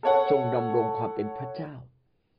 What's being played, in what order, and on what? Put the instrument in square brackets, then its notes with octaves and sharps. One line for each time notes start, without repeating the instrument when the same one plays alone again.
[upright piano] A4 C#5 F#5